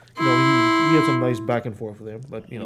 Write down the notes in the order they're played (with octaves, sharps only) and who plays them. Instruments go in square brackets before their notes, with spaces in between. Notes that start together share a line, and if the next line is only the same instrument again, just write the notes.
[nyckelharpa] E4 C6